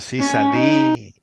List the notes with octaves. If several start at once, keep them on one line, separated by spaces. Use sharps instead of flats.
C#4
D#4